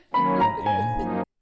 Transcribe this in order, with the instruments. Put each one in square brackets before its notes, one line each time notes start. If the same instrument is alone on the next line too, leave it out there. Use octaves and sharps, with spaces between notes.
[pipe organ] D#3 F#3 A#3 C#4 [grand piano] B5
[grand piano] A#5
G#5
[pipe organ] F#2 F3 A#3 D#4